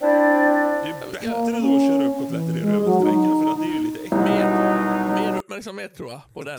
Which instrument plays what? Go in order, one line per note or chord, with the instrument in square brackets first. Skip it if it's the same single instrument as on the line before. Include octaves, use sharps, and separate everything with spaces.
[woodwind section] C4 D4 E4 C5 D5
[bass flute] A#3
C#4
E3
G#3
F#3
D#4
[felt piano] C2 [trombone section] B2 F#3 D#4